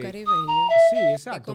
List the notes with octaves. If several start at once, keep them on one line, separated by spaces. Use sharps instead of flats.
D#6
A#5
E5
E5